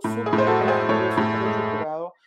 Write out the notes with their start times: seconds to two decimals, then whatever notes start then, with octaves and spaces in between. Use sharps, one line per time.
0.04 A2
0.26 G#4
0.33 A2
0.38 C5
0.47 F#4 A4
0.61 G#3
0.68 G#4 C5
0.89 A2 A4 C#5
1.17 A2
1.46 G#3